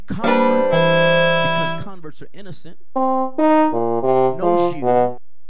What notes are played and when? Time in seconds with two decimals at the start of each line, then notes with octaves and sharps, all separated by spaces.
0.24 G3 A#3 D4 B4 C5
0.73 E3 E4
2.96 C4
3.38 D#4
3.73 A#2
4.03 C3
4.42 F3
4.83 B2